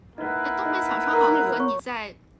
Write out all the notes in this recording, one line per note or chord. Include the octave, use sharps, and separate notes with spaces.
A#3 D#4 E4 B4 D#5 F#5
D#4 D#5
A#4 A#5
C#5 C#6